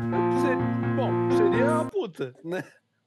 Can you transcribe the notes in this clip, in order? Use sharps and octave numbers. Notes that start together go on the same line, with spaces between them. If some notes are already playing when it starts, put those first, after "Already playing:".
Already playing: A#2
F3
C4
A#2
A#2
F3
C4 F4
A#2 A#4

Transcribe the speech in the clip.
é- seria- bom, seria a puta, né?